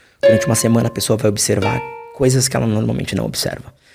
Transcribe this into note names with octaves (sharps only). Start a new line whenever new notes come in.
F4 C#5
A#4 A5